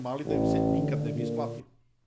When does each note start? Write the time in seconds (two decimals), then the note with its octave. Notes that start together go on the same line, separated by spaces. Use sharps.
0.25 A1
0.77 D3
1.15 A#2